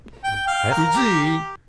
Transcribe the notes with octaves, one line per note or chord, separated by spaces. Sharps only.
G5
F5
A#4
G4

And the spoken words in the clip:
还好。以至于